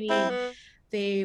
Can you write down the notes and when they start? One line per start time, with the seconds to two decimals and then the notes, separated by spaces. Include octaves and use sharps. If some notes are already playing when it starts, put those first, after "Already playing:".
0.09 C4 E4
0.30 B3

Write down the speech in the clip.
need. They